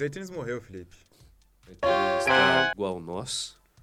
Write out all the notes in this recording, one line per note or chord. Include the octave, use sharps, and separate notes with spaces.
F4 G4 C#5
C3 C5 E5 F#5 G#5 D7